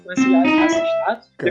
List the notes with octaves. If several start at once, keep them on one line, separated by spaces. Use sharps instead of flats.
C4
D#4
E4
E5